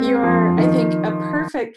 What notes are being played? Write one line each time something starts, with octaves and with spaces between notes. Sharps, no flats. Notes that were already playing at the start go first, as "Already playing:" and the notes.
Already playing: G#3 C4
F3
D#3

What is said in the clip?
you're, I think, a perfect